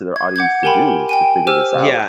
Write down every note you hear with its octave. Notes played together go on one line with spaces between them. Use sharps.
G#6
F#5 D6 G6 G#6
G4 A#4 G5 G#5 B5 C6
G5 G#5 D#7
G4 C5 D6 E6 F6 D#7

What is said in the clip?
of their audience to do is to figure this out. yeah,